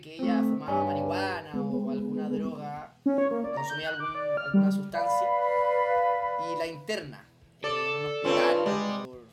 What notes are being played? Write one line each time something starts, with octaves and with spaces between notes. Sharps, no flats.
A3 C4
G2 C#5 D5 G#5
G#3 B3
C#4
C#5
A#3
D5
A#5
G6
F#6
D6
D5
F6
G3
B4 D5 F5 B5
A4 D5
G2 A3 C4 C#4 F4 B4
G3 G#3